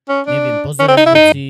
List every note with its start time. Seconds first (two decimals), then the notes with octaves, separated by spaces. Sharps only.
0.09 C#4
0.26 D4
0.79 C#4
0.88 C4
0.97 D#4
1.06 E4
1.15 D#4